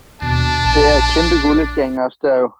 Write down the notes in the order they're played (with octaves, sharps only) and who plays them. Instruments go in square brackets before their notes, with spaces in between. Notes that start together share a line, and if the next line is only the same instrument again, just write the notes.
[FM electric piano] D#2 B2 [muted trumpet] D4 [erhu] A5
[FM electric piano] A#1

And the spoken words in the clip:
Det er kæmpe guldgang også der jo.